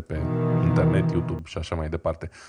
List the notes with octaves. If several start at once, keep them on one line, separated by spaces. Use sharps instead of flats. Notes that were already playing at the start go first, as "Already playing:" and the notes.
B2 D#3 E3